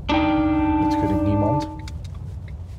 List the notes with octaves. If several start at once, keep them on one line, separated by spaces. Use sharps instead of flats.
D4 D#4 G5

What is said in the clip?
Dat gun ik niemand.